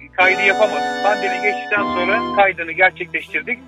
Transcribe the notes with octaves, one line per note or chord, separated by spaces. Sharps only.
B3 C#4 D4 G#4 F#5 A6
B3 D#4 F4 G4 C6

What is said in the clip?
kaydı yapamadık. Pandemi geçtikten sonra kaydını gerçekleştirdik.